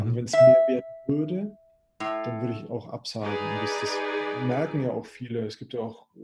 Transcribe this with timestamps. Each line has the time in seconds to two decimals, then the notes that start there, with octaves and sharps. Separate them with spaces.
0.33 E5
2.00 A2
3.22 D#4 G#4 B4 D5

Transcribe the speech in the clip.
Aber wenn es mehr werden würde, dann würde ich auch absagen. Und das, das merken ja auch viele. Es gibt ja auch